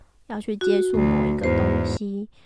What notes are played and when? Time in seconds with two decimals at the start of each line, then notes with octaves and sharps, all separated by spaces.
0.61 F#4
0.94 D2
1.44 E2 G#2 C5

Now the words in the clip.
要去接触某一个东西，